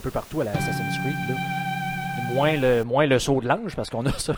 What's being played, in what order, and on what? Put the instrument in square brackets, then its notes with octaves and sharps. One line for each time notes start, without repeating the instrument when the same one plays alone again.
[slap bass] C#3 F3 F#3 [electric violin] G5